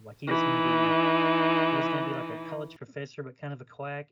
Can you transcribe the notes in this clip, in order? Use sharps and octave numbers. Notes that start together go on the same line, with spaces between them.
E3 D#4